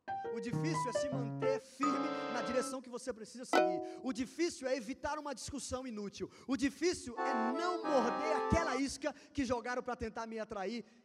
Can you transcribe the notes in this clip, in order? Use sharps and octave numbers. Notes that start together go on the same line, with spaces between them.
G5
A#4
D#3
B5
D5
C#3
A4
D3 D#3 C#4 C5 D#6 E6
E4 F#4 D#5
C4 E4 F#4 A4 A5
E5
D3 F#3 C4 D#4 G4 G#5
A4 A5